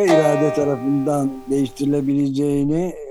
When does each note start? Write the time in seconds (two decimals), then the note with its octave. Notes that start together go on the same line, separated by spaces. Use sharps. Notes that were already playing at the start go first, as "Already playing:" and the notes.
0.08 D#4 F4 G4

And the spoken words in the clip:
irade tarafından değiştirilebileceğini,